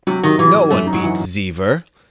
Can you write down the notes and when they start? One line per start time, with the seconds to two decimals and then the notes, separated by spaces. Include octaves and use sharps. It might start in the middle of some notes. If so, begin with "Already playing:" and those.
0.07 C3 F#3
0.23 C3 D#3
0.39 C3 E3
0.54 C3
0.70 F#2 A3
0.87 D#4
0.93 F#3
1.03 E3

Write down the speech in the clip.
No one beats Xever.